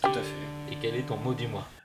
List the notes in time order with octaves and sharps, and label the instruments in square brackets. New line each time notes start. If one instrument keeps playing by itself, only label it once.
[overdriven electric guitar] D3 [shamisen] G4 G5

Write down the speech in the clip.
Tout à fait. Et quel est ton mot du mois?